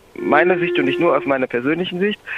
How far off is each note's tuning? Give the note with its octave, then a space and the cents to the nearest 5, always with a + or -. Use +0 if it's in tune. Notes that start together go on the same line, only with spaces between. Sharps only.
F4 +15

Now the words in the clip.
meiner Sicht und nicht nur aus meiner persönlichen Sicht,